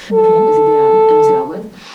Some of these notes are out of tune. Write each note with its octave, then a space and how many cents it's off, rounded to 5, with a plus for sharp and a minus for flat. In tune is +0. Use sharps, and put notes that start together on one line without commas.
A4 +0